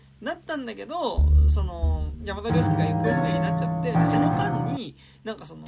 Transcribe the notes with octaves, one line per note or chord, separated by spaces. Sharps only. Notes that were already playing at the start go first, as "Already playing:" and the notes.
D2
D#2
D#2 G#2 E3 G3
C#2 C#4 C#5 C#6 A6
E1 A#1 E3 C#4 D5 G5
C3 G#3 B3